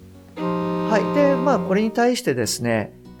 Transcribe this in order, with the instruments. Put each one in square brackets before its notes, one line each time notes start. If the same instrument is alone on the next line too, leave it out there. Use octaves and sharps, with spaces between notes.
[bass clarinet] F3 [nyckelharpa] D#4 G4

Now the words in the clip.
はい。で、まあこれに対してですね、